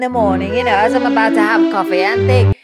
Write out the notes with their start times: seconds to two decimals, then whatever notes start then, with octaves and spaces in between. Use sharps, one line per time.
0.11 F2
0.45 B4
0.84 C#4
1.27 E4
1.85 G4
2.14 G2